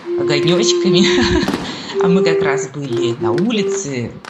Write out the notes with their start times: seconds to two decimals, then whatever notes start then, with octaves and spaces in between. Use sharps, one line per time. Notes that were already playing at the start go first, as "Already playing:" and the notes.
0.05 F4
1.94 G4
2.89 F4
3.20 F4
3.53 A4
3.57 G4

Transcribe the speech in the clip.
огонечками. А мы как раз были на улице,